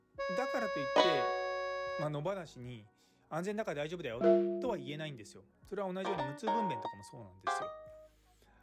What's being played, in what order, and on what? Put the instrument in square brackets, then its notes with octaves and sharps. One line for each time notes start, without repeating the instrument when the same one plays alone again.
[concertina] C#5
[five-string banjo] F#4 B4 D#5
[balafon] G3 F4 A#4 E5
[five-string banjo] F3 G3 A#4
D4 A5 A#5
F#3 G#3 D#4 A#4 A#5
A#5
G4 G#4 C5 F5 F#5
D#5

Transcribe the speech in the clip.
だからといって、まあ、野放しに安全だから大丈夫だよとは言えないんですよ。それは同じように無痛分娩とかもそうなんですよ。